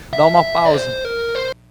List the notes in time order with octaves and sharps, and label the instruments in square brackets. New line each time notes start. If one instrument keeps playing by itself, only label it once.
[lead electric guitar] E5
D5
C5
A#4
C5